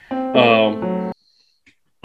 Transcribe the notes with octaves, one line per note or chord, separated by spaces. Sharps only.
C4
A3
F#3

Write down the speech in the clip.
Um,